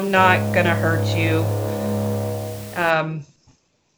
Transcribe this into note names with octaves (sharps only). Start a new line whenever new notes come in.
C#2 G#2